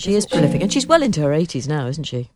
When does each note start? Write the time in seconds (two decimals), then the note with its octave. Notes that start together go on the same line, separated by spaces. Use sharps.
0.32 F3 A#3 D4 B4 C5